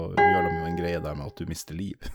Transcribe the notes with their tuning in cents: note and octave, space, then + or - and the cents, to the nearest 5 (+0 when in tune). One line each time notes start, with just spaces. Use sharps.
G#4 -40